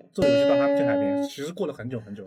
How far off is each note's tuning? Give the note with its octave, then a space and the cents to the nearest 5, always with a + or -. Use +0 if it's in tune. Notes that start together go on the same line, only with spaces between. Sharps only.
C#4 +30